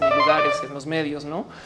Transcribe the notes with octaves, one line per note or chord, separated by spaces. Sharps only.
E5
D5
C6
D#5
D5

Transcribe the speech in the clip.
ni lugares en los medios, no?